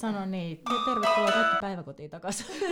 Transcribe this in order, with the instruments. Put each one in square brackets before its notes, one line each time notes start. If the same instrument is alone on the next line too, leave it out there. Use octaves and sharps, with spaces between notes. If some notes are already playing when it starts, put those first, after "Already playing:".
[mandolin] D6 D#6
E5 B5 D#6
E4 D5 F#5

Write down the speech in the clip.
sano niin. Tervetuloa kaikki päiväkotiin takaisin.